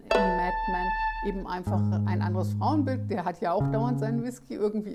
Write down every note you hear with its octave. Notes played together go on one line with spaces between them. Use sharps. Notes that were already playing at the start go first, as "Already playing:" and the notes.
D#1 B4 E5 A5
G#2
C#3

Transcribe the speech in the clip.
in Mad Men eben einfach ein anderes Frauenbild, der hat ja auch dauernd seinen Whisky, irgendwie